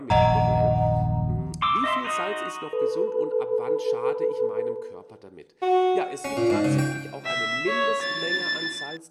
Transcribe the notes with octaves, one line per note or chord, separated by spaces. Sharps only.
D#1 A#1 F#2 D#5 F#5 A#5
C6 D6 E6
D#5 E5 C6
D#4 F#4 D#5
A4 B4
F#4
C#4
A#2
G#2
C#3
G5
E5
C#5
A6